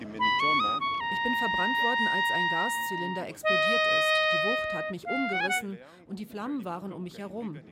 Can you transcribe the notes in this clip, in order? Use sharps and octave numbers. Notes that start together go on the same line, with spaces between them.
B5
C#6
D#6
C#6
A#5
D#5
F5
F#5
G#5
F#5